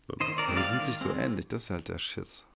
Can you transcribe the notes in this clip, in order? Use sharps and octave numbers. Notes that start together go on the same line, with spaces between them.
D#3 C5 D#5
A#4 D5
G#3 C4
D5 F5
D#3
G#3 C4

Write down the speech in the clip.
Dann, Hey, sind sich so ähnlich, das ist halt der Schiss.